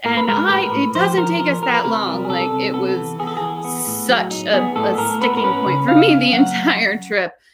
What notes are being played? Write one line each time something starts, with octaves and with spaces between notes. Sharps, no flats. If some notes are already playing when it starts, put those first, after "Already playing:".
A2 A#4
B4
G#3 A#4
A2 B4
A2
F3 C5
F3 A#4
F3 A#4
F3 A#4
B4
C3 A#4
G3
G#4
C3 A4
C3
B3 A4
E3
B3 G#4
A4
E3 G#4
B3
A2
F#3
D#4
B3 G#4
A2 A4
A2 A#4
B3 B4
A#4
C#4 B4
C#3
C#3 F5
C#4
F#3 F#5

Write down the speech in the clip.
And I it doesn't take us that long. Like it was such a, a sticking point for me the entire trip.